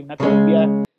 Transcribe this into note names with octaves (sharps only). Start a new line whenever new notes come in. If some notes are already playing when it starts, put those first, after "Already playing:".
C#3 G#3